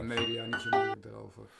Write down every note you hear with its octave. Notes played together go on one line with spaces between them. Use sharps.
F7
F#6
G4